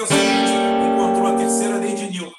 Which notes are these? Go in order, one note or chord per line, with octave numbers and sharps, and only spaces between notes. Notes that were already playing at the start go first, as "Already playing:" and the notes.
G3 A3 A#3 C#4